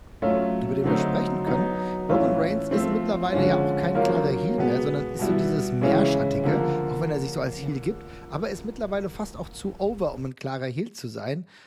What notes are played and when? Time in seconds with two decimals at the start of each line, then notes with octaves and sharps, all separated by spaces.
0.22 F#3 A3 C#4 F4
0.84 D3 F#3 A3 C4 D#4
1.47 F#3 B3 D#4
2.09 A2 E3 A3 C#4 F4
2.71 F3 A3 C4
3.33 D3 F3 G#3 C#4
3.95 D#3 F#3 A#3 C#4 F4
4.58 B2 G#3 B3
5.19 B2 G3 B3 E4
5.82 C#3 E3 G#3 C#4 E4
6.44 D3 F3 A#3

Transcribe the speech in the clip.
über den wir sprechen können. Roman Reigns ist mittlerweile ja auch kein klarer Heel mehr, sondern ist so dieses Meerschattige, auch wenn er sich so als Heel gibt, aber ist mittlerweile fast auch zu over, um ein klarer Heel zu sein.